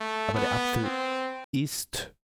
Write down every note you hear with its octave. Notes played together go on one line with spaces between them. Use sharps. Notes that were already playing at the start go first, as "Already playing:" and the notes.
Already playing: A3
B3
C4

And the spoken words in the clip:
aber der Apfel ist